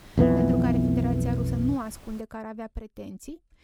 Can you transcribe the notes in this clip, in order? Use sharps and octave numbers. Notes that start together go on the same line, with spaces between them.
B1 F2 E3 B3